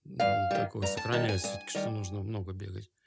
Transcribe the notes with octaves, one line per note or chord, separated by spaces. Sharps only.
G2 F5
D#3 G3
G2 A#5
A5
D#3 G3 A5
G#5
G2 G#5
D#3 G3